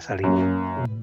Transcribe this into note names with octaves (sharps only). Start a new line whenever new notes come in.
F#2 F#3 A#3 C#4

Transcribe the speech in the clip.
salido un,